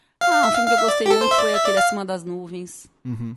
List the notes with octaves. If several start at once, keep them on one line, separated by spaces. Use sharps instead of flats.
F5
F5
E5
F5
F5
E5
D5
G4
A4
C5
E5
D5
E5
D5
F5